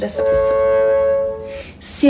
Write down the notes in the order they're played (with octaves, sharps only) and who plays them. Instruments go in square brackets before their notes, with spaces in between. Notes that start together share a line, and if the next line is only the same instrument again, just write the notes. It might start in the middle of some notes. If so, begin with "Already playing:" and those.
[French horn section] A4 C#5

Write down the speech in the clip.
dessa pessoa, se